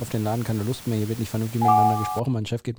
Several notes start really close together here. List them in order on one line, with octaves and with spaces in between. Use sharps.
G#5 F#5 D6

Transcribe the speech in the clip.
auf den Laden keine Lust mehr, hier wird nicht vernünftig miteinander gesprochen, mein Chef geht